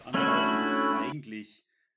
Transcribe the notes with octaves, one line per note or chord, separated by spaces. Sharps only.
A3 C#4 D4 E4 F#4